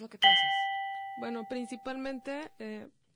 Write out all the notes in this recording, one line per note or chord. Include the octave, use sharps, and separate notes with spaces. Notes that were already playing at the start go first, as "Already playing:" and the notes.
G5 B6 F#7 G7